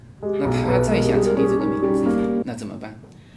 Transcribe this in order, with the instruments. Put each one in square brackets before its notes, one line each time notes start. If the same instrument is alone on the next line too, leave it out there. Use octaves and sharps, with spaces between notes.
[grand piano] G#3 [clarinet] G4
[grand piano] B1
[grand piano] B1 [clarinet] B4
[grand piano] G#3 [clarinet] A#4
[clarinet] G4
[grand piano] G3 [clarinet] G#4
[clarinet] A#4
[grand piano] C#4 [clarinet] G#4
[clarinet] G4
[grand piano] C#4 [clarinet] D#4
[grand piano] G3
A#3